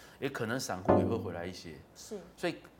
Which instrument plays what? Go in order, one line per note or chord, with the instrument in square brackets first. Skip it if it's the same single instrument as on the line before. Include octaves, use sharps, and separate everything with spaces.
[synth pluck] G2 F#3 G#3 B3 D4 F4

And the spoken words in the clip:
也可能散户也会回来一些，是，所以